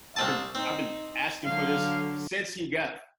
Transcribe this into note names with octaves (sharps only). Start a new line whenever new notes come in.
C2 C4 A5
C4 D#4
D3 F#3 F5